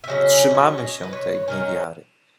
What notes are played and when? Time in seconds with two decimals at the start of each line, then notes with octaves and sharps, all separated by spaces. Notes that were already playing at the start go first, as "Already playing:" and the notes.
0.04 E5
0.08 C#3 F#3 C#4 D#5
0.31 D#5
0.51 D#5
0.55 C#5
0.78 D#5
1.03 B4
1.13 C#5
1.48 D#3 F#3 C#4 A#4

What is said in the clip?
Trzymamy się tej niewiary.